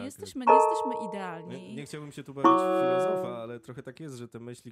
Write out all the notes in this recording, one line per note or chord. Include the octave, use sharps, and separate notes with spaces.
A4 A#4 D#5 A5 A#5 C#6
F#3 E4 C#6 D6